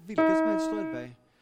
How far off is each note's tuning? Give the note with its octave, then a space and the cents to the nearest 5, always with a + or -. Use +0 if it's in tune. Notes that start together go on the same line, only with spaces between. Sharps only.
D#4 +45